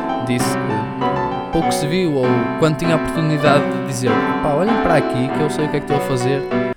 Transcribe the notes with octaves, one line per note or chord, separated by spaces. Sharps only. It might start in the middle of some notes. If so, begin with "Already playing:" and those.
Already playing: F#2 E3 A3 C4 A5
G5
C2 C3 F#3 C4
A5
F#2 F#3 B3 B5
A5
G5
G5
B2 F#3 B3 F#5
C2 B2 A3 C4
B2 A3 C4 E5
D5
D5
D5
C2 C3 F#3 C4 C5
F#2 D3 G3 C4 B4
A4
D2 D3 A3 C4
F#4
E4
E2 B2 G3
D4
B2 F#3 B3 F#4
F#4
B2 G3 B3 E5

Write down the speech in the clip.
disse, uh, num, pouco se viu, ou quando tinha a oportunidade de dizer, opá, olhem para aqui que eu sei o que é que estou a fazer,